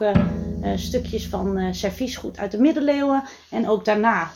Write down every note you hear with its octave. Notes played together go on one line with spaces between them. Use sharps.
A#1 E2 G3 G#3